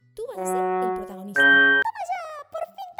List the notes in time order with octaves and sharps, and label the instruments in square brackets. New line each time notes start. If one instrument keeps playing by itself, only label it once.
[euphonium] F#3
[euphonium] C#3 [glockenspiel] G6 A#6 G7